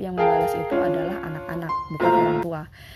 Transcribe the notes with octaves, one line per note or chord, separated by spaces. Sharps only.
G#4 A#4 F5 G5 A5
C#4 D4 F4
C6
B1 A#2 A3 F4 C5 A#5